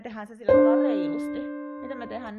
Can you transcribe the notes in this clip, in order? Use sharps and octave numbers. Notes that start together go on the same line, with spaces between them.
D4 C5